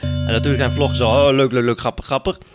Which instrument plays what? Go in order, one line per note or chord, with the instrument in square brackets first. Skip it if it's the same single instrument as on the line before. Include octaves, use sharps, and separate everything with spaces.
[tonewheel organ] F2 C#3 B3 D5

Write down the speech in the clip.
En natuurlijk zijn vloggen zo oh, leuk, leuk, leuk, grappig, grappig.